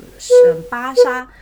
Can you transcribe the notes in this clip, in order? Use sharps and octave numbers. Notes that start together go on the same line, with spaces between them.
B4
B4